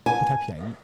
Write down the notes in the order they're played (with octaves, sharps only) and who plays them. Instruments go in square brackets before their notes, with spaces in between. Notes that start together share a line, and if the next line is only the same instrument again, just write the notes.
[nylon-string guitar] G#5